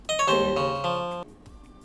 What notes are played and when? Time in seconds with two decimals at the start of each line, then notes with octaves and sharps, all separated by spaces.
0.09 D#5
0.19 C#5
0.28 D#2 C5
0.57 C#3
0.84 F3